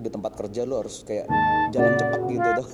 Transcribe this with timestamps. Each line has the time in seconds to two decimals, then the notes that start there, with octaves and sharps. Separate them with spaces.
1.29 D#2 G#2 A5
1.77 A#2 C#3 F#4 D5
2.36 F4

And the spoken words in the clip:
di tempat kerja lo harus kayak jalan cepat gitu tuh